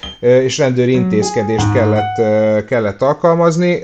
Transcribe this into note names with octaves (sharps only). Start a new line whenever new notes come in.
G7
F#3
G#4
G#2
F#5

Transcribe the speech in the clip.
és rendőri intézkedést kellett, kellett alkalmazni.